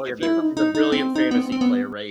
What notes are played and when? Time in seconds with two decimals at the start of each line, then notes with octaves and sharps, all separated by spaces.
0.23 E4
0.40 D#4
0.57 D#4
0.75 D#4
0.92 C4
1.16 D#4
1.31 B3
1.38 C4
1.52 C4
1.61 B3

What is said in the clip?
Oh, if he He's a brilliant fantasy player, Ray.